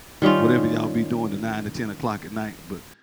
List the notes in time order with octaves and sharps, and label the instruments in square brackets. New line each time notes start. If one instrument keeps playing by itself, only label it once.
[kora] D#3 G3 C#4 F4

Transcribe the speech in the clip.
whatever y'all be doing to 9 to 10 o'clock at night. But